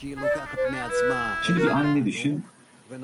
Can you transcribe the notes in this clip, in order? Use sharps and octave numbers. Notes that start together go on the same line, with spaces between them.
G#4
A4 D5
E4
D#4
D4
D4 C5
C#4
D4
D#4
E4 B4
F#4 A#4
G#4
G4
F4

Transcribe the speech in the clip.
Şimdi bir anne düşün.